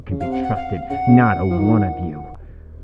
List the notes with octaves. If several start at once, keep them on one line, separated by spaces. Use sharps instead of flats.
C#3
C3 F5
F#5
F#5
F5
C#3 F#5
C#3
F3
D#3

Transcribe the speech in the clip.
can be trusted. Not a one of you.